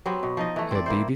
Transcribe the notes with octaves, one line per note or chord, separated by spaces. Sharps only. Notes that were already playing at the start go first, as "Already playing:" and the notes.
F#3 B3 C4 G4
B2
F3 D#4 D#5
E3 A3
C4 D5
A#3 E4 C5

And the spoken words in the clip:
eh, BB